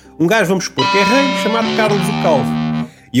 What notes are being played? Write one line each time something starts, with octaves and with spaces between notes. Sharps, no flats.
D5 B5
A3 F#4
D#2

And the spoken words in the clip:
Um gajo, vamos supor, que é rei, chamado Carlos o Calvo. E